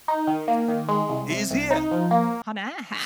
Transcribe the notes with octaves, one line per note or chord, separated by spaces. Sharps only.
D#4
D#3
A#3
D#3
G#3
C2
C3
C2
D#4
F3
A#3